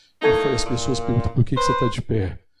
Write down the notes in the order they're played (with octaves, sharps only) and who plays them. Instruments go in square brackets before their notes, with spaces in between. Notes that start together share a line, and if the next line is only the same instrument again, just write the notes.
[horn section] A3 A#3 D#4 [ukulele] E4 A4 C#5
[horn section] A#2
B4 C5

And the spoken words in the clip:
e as pessoas perguntam por que você está de pé.